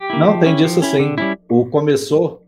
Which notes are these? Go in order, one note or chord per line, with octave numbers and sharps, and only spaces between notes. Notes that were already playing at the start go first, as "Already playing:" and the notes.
Already playing: G4
A#3 E4
F3
C#4 E4
F3
C#4 E4
D3
G3 C#4 E4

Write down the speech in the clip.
Não, tem disso sim. O começou.